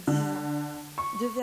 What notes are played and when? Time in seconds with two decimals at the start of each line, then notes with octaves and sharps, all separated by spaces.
0.07 D3
0.98 C#6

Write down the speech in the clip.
dix ans, devez